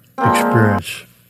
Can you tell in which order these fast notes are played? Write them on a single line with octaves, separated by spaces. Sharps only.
C4 A#3 F3 G#3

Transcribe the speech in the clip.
experience